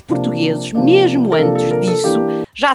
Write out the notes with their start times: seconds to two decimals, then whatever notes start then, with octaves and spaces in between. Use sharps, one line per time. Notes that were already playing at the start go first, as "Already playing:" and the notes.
0.09 C3 F3 A#3 D4
0.75 C3 F3 A#3 D4
1.32 A#4
1.38 C3 F3 A#3 D4 A4
1.55 A4
1.71 A#4
1.87 A4
2.04 E3 A#3 D4 G4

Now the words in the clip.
portugueses, mesmo antes disso, já